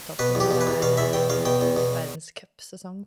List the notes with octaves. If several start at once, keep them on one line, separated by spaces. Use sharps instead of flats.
B2 B4
E2
G4
B2
B4
E2
B2 F5
E2 E5
B2 G5
E2 F5
B2 G5
E2
B2